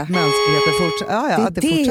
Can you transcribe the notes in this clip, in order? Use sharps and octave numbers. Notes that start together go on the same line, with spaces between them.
G#4 C#6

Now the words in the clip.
att mänskligheten fortsätter. Ja, ja, det är att det, det fortsätter.